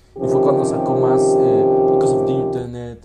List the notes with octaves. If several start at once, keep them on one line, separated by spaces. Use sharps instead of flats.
C3 D#3 F3 C#4 G4